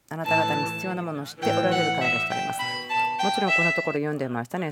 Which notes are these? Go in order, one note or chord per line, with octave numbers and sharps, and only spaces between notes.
A2 E3 A5
A2 E3 G5
F#5
E5
G5
B2 B5
A5
G5
E5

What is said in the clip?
あなた方に必要なものを知っておられるからですとあります。もちろんこのところ読んでましたね。